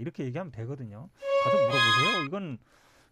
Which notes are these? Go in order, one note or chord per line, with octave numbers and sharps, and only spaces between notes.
C#5
C6 D#6 G#6 C7